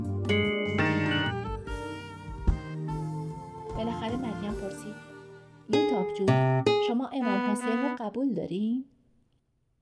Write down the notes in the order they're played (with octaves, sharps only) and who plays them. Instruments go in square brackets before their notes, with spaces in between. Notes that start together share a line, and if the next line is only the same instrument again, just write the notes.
[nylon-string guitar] G#3 [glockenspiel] C7 C#7 F#7
[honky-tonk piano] D#3 A6 E7
[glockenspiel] F#6 F#7
[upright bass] D#3
[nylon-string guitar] G#4
C3
G#4
[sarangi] B3
B3